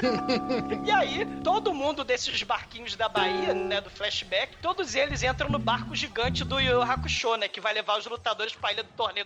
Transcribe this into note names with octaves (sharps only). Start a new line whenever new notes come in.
C#2 D#4 F#5 D6
G3 F#4 G#4
G#1 C#2
A#1 B2 A3 A#3
G1 E2 F3
A1 F2
B2
D#2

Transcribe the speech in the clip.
E aí, todo mundo desses barquinhos da Bahia, né, do flashback, todos eles entram no barco gigante do Yu Hakusho, né, que vai levar os lutadores pra Ilha do Torneio